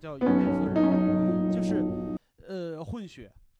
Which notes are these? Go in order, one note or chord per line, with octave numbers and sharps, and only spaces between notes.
B3
B1 C#4
B1
B1
D#4
C#4
B1 D#4
B1
A#2
B1
B1
B1